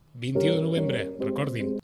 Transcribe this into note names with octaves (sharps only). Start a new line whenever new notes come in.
G3 C#4 G4 A#4 C#5
G3 C#4 G4 A#4 C#5
G#3 C4 G4 C5
G#3 C4 G4 C5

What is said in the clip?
21 de novembre, recordin,